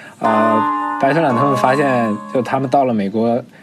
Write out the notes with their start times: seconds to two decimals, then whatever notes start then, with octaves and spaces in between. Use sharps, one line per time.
0.24 D4 G#4 A#5 C6
1.30 G#3 C#5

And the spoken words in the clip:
呃，白团长他们发现，就他们到了美国